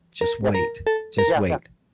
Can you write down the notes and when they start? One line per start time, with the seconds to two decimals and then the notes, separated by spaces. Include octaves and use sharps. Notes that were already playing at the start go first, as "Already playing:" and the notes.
0.21 A#4
0.55 A#4
0.87 A4
1.18 A#4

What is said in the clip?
Just wait. Just yeah, wait.